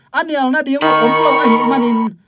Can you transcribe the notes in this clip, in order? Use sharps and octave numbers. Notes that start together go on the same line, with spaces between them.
D#3 A#4 B5 C#6